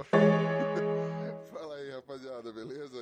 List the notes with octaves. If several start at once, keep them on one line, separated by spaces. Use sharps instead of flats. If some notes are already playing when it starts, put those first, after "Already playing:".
E3 G#3 C#5 D#5 A6